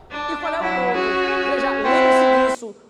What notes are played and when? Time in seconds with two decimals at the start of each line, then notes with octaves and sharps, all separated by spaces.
0.11 D4
0.61 F#3 E4
0.94 C#4 F#4 G#4
1.84 C4 E4 F#5